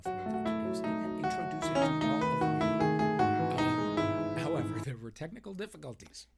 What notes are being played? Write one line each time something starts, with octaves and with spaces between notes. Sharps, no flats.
F#3 F#4
A3
F#4
A3 E4
F#3
A3 D#4
F#3
F#3 F#4
F#3
D#3 E4
C#4
D#3 D#4
A3 D#4
D#3 B4
D#3 F#4
A3 E4
D#3 G#4
A3 G#4
G#2 F#4
E3
G#2 D#4
G#3
G#2 E4
G#2
E3
G#2